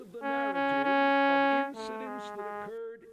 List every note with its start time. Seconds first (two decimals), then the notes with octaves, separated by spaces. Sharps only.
0.22 C#4
0.53 C#4
0.84 C#4
1.76 A3
2.07 G#3
2.37 G#3